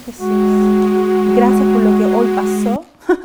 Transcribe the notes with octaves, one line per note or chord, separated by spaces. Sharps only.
G#3 F#4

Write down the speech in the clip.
Jesús. Gracias por lo que hoy pasó,